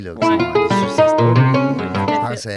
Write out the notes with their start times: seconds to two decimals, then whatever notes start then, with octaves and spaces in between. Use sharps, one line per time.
0.22 E4
0.39 F4
0.55 G#4
0.70 G3
0.82 C#4
0.98 D#4
1.18 A#2
1.36 C3
1.54 C#4
1.79 F#2
1.95 G2
2.08 D4